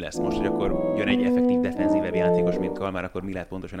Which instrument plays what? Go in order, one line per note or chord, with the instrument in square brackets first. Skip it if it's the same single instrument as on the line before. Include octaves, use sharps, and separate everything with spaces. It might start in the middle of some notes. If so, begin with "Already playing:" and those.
[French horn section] E3 A3 B3 D4 F4
E3 F#3 G#3 B3 D#4 C#5
B3
G#2 F#3 D4 D#4
F3 A4 D#5
F#3 B3 D4 G4 A#4